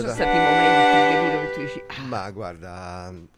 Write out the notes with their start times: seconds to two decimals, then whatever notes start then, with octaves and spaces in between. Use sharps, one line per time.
0.18 D4 G4 B4 F#5